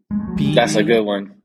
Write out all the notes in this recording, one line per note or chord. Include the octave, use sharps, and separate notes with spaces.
G#3
A3
F#3
G#3
G3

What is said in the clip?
That's a good one.